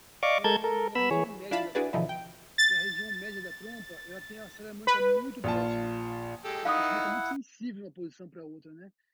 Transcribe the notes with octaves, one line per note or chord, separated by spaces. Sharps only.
D5 D#5 F5 C#6 D6
G#3 A4 A#4 A5 G6 G#6
A4 A#4
B3 B5 E6
E3 G#4 C#5
D4 E4 F4 F5 A5 B5
D4 E4 F#4 G#4 B4 D5
B2 D3 E3 F3 D#4 E4
G5
A6
B4
A#1 F4 A5
G#3 G4 A4
D#3 D#4 E4 F5 F#5 D#6